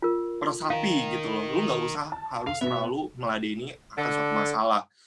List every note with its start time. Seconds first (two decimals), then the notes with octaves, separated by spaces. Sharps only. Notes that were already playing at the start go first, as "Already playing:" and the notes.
0.02 F4 A#4
0.70 D#4 A#4 F5
2.12 A5
2.46 F5 F7
2.61 B2 B3 E5
3.98 D3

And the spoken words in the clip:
resapi gitu loh. Lu nggak usah harus terlalu meladeni akan suatu masalah.